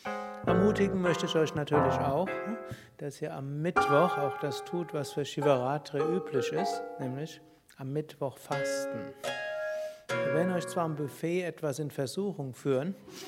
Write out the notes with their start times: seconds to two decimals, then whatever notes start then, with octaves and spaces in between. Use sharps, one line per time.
0.05 G#3 C5 C#5 F#5 G5
0.47 A1 G#3 A3 F#5
1.05 F3 G3 B4 D5 F5
1.73 F2 C3 E3 B3 C4
2.26 D4 E4 F#4 G#4 C5 E5
3.76 G#4 G5 D6 F6
5.42 C#4 C#5 G#5 A5 E6
5.99 D4 A4 A#4 G5 C#6
6.34 C#4 A#4 B4
6.56 D4 F4 G#4 F5 G5 G#5
6.73 B4
7.02 D#4
8.52 C#4 G#4
9.24 D#5 F5 G5 G#5
10.09 B2 E3 A#3 C#5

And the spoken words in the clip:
Ermutigen möchte ich euch natürlich auch, dass ihr am Mittwoch auch das tut, was für Shivaratri üblich ist, nämlich am Mittwoch fasten. Wir werden euch zwar am Buffet etwas in Versuchung führen,